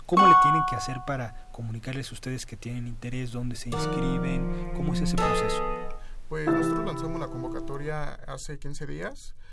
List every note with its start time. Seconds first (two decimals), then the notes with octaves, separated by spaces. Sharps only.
0.17 F#5 C#6
3.72 D#3 F3 A#4 D5 F#5
5.18 B3 G#4 A4 D#5
6.46 C3 E3 E4 E6 A6